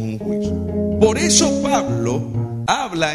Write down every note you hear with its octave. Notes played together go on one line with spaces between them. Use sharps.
G#3
F2
G#3
F2
G#3
C#4
C#4
A#2
A#2
A#2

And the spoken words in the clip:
un juicio. Por eso Pablo habla